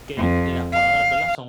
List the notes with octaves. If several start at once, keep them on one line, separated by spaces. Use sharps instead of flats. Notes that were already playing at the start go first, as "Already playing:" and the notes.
F2
F5